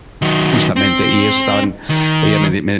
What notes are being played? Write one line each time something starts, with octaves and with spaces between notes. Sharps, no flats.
D#3 F#3
C4
D#3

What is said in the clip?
justamente, y ellos estaban, ella me,